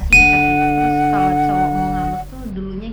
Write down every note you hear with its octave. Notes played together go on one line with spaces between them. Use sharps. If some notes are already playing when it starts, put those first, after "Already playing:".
D3 F#5 D#7